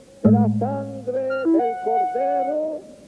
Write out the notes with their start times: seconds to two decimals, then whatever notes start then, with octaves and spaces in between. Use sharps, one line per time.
0.25 A2 G#3 A3
1.30 F6
1.45 E4
1.59 F#5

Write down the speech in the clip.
de la sangre del cordero